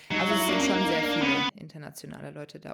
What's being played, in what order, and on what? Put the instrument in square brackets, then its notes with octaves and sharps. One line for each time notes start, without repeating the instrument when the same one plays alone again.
[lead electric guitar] F#3 [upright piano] D#4
[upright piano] E4
[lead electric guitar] A#3 [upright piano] D4
[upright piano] C#4
D#4
D#4
D4
[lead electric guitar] B3 [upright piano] C#4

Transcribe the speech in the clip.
Also es sind schon sehr viele internationale Leute da.